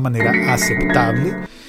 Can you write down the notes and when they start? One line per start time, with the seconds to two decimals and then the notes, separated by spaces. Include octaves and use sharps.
0.20 D2 C#3 F#3 A3 A#6 C7
0.34 B6 C#7
0.48 B6 C#7
0.61 A#6 C7
0.76 D2 C#3 F#3 A3
0.89 G#6 A#6